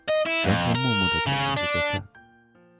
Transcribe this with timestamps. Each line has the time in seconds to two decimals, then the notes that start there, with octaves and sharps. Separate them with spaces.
0.09 D#5
0.26 E4
0.44 F2
0.75 A#4
1.27 C#3
1.56 D4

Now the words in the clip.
然后默默的点了一个赞。